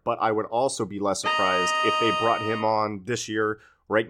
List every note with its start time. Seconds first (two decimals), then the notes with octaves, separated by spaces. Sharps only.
1.24 D#5 A#5